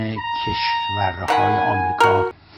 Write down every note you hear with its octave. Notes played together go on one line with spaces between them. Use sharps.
A#5
D#3 F#5 G#5 B5
F#4 A#4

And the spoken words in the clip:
کشورهای آمریکا